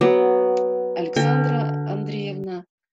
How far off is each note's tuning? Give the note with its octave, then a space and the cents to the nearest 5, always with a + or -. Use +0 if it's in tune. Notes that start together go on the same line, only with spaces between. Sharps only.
F#3 +10 B3 +0
D3 -10 A#4 -30 G5 +35